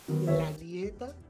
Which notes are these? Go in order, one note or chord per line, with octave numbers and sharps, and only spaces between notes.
D#3 F#3 B3
D#2 C#5 E5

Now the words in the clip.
La nieta